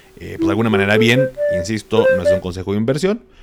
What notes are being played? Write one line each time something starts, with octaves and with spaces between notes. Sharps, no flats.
E4
G4
A4
C5
D5
A#4
C5
D5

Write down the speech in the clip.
eh, pues de alguna manera bien. Insisto, no es un consejo de inversión,